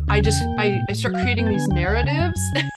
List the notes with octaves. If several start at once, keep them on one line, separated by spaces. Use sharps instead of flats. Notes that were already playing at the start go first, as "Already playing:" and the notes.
Already playing: D2
C#3 G#5
E2 G5
A#3
B2
A2
A2
F#3
F5
F#2 F#5
B3 G5
A5
D3 G#5
D2 G5
F#5
D2
G#5
C#3 A5
A5
F#2 G#5
F#2
C#3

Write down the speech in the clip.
I just, I, I start creating these narratives,